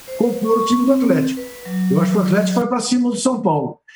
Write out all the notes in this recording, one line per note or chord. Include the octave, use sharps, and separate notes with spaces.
C5
C#6
C4
B4
F#3